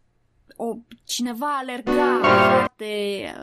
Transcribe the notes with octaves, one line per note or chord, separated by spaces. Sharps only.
B3 D4 F#4
G2 A#2 G3 C5 E5 C#6 F6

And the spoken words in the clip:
o, cineva alerga foarte,